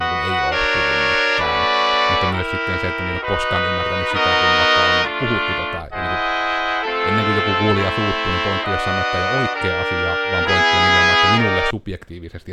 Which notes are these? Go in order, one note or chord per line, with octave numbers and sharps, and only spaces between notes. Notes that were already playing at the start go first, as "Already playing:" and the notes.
Already playing: F#4 B4 D#5 F#5
D4 F#4 A#4 C#5
A3 C#4 F#4 B4 D5
E4 G4 A#4
D#4 F#4 B4 D#5
B3 D#4 F#4 A#4 D#5
A3 D4 F4
E4 G#4 C5 D#5 F#5
A3 C4 F4 A4
A3 C4 E4
D4 F#4 B4 D#5 F#5
D4 G4 A#4
B3 E4 G#4
D#4 G4 A#4 D5